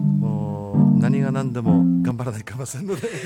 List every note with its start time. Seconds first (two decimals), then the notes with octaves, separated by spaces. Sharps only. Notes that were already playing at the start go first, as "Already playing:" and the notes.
Already playing: D3 G3 D4
0.73 D3 G3 A#3 D4
1.66 F3 C4